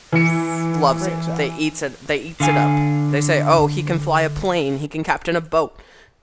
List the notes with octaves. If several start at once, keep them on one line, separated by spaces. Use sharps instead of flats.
E3 C#7
D3 F5 G#5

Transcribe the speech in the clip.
f- loves Freaks it. out. They eats it. They eats it up. They say, "Oh, he can fly a plane. He can captain a boat.